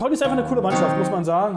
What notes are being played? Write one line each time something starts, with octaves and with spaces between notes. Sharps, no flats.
D#2
D#3 F#3 C4 D#4